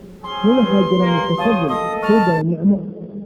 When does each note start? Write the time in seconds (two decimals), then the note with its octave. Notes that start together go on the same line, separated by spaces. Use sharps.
0.24 C4 C#4 G#4 C6
0.65 G4 B4
1.01 G#3 A#3
1.38 G4 C#5 F5 A5 D#6
1.69 A4 D#5 D#6
2.02 A5 C#6 F6